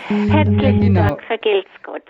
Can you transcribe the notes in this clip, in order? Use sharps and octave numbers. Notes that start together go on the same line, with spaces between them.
G#3
G2
G#3
G2
G2